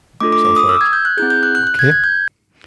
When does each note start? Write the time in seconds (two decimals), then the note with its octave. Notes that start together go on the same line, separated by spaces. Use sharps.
0.20 A3 D4 F4 A4 D6
0.32 D6
0.45 D6
0.56 D#6
0.69 E6
0.81 G#6
0.93 G6
1.05 F#6
1.17 C4 E4 G#4 G6
1.30 G6
1.43 F#6
1.55 F#6
1.67 F#6
1.79 G#6
1.92 G#6
2.04 G6